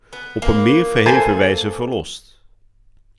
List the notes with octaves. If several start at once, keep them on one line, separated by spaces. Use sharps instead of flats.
B3
A#3 B4
A4 C5 G#5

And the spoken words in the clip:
op een meer verheven wijze verlost.